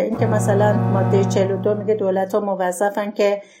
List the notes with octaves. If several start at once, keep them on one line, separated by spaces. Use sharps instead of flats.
A#2 F#3